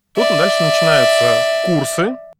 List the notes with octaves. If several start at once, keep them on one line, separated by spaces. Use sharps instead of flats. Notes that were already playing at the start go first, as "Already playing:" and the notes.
D5 E5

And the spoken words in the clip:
Тут дальше начинаются курсы,